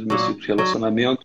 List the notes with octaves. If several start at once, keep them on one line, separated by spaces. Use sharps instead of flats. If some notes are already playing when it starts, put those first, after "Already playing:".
A#2 F#3
F#3